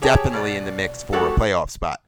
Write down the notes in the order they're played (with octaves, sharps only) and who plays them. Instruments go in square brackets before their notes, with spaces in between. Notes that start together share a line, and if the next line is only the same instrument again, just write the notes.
[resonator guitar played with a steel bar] G4 G#4 C#5 G5 A5
B2 B3 D5
G#3 C4 F#4 G4 A4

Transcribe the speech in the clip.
definitely in the mix for a playoff spot.